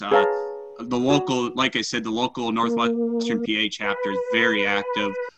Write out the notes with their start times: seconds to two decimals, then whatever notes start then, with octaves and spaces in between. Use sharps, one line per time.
0.11 G#4 B4 C#5 F5 A5 A#5
1.10 F#4
2.63 A#3
3.83 B4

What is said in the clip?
Uh, the local, like I said, the local Northwestern PA chapter is very active.